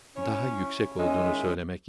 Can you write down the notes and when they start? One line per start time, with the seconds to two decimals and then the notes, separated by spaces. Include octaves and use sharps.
0.16 C#4 E4 C#5
0.99 E2 D#3 G#3 C#4 E5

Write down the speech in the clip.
daha yüksek olduğunu söylemek